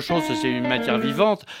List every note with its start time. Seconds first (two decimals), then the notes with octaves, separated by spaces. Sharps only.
0.10 F4
0.15 D#4
0.65 D4
0.78 A#3
0.89 A3
1.02 A3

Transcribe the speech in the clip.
choses, c'est une matière vivante.